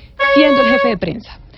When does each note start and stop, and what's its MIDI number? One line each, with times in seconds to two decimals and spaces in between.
0.20 0.88 73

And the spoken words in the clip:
siendo el jefe de prensa.